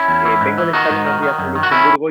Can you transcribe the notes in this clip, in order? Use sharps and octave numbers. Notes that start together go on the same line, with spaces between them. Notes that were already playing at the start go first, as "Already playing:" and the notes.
Already playing: C#4 E4
E2
E3
G#2
E3
D#3 D#4 F#4
G#2
D#3
D#3
F#2
D#3
F#4
D#3 C#4 E4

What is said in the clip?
eh, vengo de estar unos días en Luxemburgo